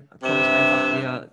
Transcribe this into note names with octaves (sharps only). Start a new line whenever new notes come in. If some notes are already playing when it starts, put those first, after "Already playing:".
G2 C3 E5